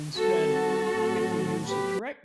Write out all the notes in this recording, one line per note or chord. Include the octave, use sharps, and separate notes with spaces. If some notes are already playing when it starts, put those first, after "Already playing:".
D#3 G3 C4 F#4 A4
A2 F#3 C4
F#3 B3 G4 B4